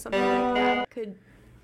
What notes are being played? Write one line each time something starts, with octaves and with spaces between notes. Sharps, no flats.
G3 B3
G#3